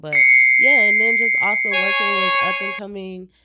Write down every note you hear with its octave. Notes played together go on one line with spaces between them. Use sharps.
C7 C#7
C#5 G#5